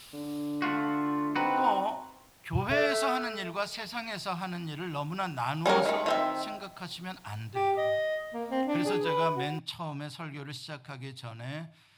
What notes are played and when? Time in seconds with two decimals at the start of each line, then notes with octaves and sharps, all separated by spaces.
0.13 D3
0.62 A3 F4 F#4
1.36 C4 D#4 F#4 B4
2.71 A3 E5
5.66 G3 C#4 F#4 A#4
5.86 D#3 A3
6.06 D#3 C4 E5
7.56 G4
7.78 D#5
8.34 A#3
8.51 C4
8.65 D4
8.86 G#4
9.04 B4
9.36 F#4